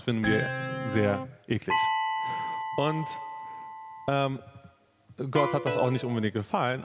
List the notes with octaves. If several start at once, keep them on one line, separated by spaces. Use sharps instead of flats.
C3 D#3 C4 G#6
A5 C6 B6 F#7
F4 B4 B5 C6 D6
D3 B4 E5 E7